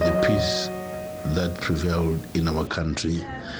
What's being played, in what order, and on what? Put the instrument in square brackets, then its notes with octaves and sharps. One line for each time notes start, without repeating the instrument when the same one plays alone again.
[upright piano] F#3 D#5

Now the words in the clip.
the peace that prevailed in our country.